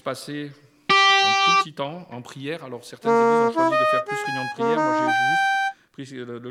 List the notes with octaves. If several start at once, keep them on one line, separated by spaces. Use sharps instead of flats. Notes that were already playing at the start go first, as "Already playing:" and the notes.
G4
A#3
E4
D#5
G#4
G#5
A#3
D#4
G5